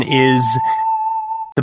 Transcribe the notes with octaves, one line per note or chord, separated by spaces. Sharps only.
A5